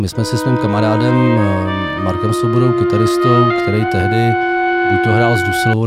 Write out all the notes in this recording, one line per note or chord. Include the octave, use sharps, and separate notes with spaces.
D#4 B4
C5
C#5
D5
F4 D#5
D#5
D#5
F5
F4 F#5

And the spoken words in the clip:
my jsme si s mým kamarádem Markem Svobodou, kytaristou, který tehdy buď to hrál s Dusilovou